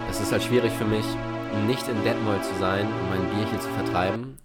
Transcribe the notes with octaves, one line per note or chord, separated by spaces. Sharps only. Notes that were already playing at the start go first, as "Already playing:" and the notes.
Already playing: A#2 C#4 E4
C#4 E4
C#4 E4
E4 G4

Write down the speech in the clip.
Es ist halt schwierig für mich, nicht in Detmold zu sein und mein Bier hier zu vertreiben.